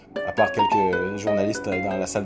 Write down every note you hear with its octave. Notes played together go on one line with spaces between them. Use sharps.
D5
C#5
A#5
A5
B4
D#5
B4
F5
C5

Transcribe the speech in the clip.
à part quelques journalistes dans la salle